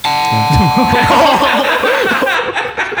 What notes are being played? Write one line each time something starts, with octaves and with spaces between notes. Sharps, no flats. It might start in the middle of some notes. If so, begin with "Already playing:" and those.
F#5 A5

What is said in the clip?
Claro.